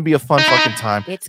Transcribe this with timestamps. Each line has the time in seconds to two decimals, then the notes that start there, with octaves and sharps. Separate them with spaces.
0.38 D#4
0.48 E4
0.57 D#4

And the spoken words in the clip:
be a fun fucking time. It's